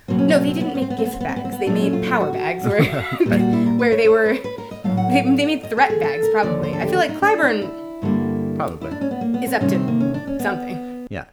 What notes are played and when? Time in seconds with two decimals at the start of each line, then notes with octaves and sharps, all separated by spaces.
0.08 E2 B2 F#3 A#3 C4
0.18 C#4
0.29 C4
0.38 C#4
0.48 C4
0.61 B3
0.75 B3
0.82 C4
0.90 B3
0.98 C4
1.05 B3
1.13 C4
1.20 B3
1.29 C4
1.36 B3
1.45 C4
1.52 B3
1.67 A#2 F#3 A3 D4
1.81 C#4
1.93 F4
2.07 F4
2.21 F#4
2.33 F#4
3.25 A#2 G3 A#3 G4
3.39 F#4
3.53 E4
3.66 A#4
3.79 B4
3.92 C#5
4.05 C5
4.26 B4
4.44 B4
4.58 A#4
4.71 D#5
4.84 A2 F#3 A3 F5
4.97 F#5
5.12 F5
5.63 D#5
5.77 A4
5.90 G#4
6.03 A4
6.23 A#4
6.43 D#2 D3 F3 D5
6.63 C5
6.73 A4
6.83 G4
7.09 D#4
7.22 D4
7.43 D#4
7.62 E4
8.02 G2 D3 G3 A#3
8.81 E4
8.91 D4
9.01 C#4
9.11 B3
9.21 A#3
9.34 B3
9.47 C4
9.61 D2 C3 D#3 G3 C#4
9.75 C4
9.88 A#3
10.00 C#4
10.14 D4
10.27 C#4
10.39 B3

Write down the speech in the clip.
No, they didn't make gift bags. They made power bags where Right. where they were they, they made threat bags probably. I feel like Clyburn Probably. is up to something. Yeah.